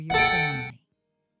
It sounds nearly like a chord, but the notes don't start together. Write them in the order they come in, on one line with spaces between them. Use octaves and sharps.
F#5 A4 G5